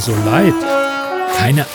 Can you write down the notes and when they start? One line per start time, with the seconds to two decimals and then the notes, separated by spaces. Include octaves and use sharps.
0.15 E4
0.60 C#4
1.09 F#4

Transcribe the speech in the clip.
so leid. Keine